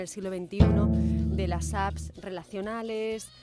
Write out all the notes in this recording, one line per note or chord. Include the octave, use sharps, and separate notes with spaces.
D#2 A2 F3 A3